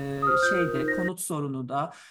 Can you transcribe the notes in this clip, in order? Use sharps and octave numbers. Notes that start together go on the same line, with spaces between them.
D#6
C5 F6
F4 G6
A#4
D#4
C5 A#6